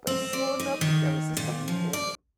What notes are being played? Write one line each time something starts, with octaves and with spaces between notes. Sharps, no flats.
C4
D5
D#4
D#3
A#2
F3
D5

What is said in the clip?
persona, porque a veces también